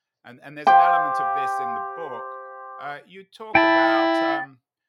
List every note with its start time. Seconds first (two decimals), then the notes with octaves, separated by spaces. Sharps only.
0.67 G4 C5 F5 G5
3.55 E4 G5 A5 B5